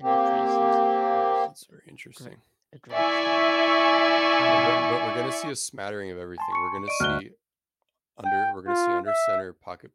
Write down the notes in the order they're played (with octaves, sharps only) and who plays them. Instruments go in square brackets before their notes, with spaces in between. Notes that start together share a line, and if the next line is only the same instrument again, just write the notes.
[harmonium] A#3 C4 G4
[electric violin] E4 D5 [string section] E5 G#5 C#6
[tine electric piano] G#5 A5 C6
[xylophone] C#6 C#7
[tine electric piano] D5 D#5 C#6 [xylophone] D7 D#7
[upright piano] D2 G7 [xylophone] F6 F#6
[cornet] G5
F4
E5